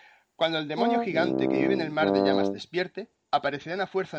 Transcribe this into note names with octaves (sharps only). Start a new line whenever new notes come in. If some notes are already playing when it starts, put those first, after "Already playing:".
A#3
C2
G2